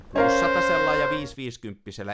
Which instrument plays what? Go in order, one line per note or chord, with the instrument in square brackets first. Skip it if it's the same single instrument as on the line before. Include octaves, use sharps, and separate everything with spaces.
[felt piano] C#4 A#4 F5 [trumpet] C5